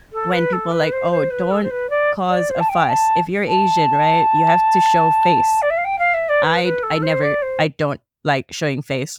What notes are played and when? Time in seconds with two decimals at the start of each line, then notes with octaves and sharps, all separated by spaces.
0.13 A4
0.32 B4
0.53 A4
0.71 B4
0.92 C5
1.11 C5
1.31 B4
1.51 A4
1.63 C5
1.71 B4
1.90 D5
2.30 D5
2.50 C5
2.60 A5
2.69 G5
2.89 A5
3.48 A5
5.62 D5
5.70 E5
5.77 F5
5.85 G5
5.99 F5
6.14 E5
6.29 D5
6.43 B4
6.64 B4
6.83 A4
7.03 C5
7.23 D5
7.42 C5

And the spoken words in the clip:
when people like, oh, don't cause a fuss. If you're Asian, right, you have to show face. I I never I don't like showing face.